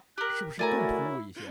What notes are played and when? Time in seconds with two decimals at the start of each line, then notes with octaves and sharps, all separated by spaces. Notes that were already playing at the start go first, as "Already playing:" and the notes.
0.18 G4 A#4 F#6
0.59 A3 E4 F#4 A#4 C#5 D5 G#5 A#5